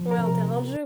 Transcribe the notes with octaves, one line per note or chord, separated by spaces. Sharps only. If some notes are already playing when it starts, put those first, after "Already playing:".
Already playing: F3
A#4 A#5
C3